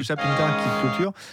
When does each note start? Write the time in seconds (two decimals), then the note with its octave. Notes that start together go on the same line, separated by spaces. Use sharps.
0.17 G#2 D#3 G#3 C#4 D#5 F5
0.53 D#5 F5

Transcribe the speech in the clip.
Japintarn qui clôture,